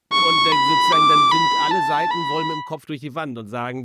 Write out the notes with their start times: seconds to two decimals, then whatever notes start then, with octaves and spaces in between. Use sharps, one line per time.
0.13 C#6
0.53 B5
0.93 D6
1.32 B5
1.72 A5
2.11 B5